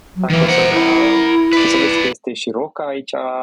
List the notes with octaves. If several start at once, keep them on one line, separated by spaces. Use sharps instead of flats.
F#3
D#3 E3 A#3
A#4 C5 F#5
E4
B4 D5